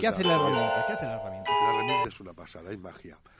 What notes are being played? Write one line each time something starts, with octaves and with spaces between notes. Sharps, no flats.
A4 A#4 C5 G5 A5 C6
D5 E5 F5 G5 A#5 F#6
G#4 G#5 B5 B6
G5 D#7
A4 D5 A5 B5 C7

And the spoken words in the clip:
¿Qué hace la herramienta? ¿Qué hace la herramienta? La herramienta es una pasada, es magia.